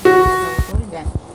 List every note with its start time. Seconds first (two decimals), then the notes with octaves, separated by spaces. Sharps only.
0.05 F#4